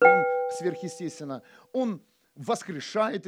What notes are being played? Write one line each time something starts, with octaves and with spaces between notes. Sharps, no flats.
B4 G5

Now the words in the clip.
он сверхъестественно, Он воскрешает